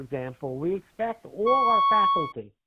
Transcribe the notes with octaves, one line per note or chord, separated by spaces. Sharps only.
C#6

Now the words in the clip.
example, we expect all our faculty,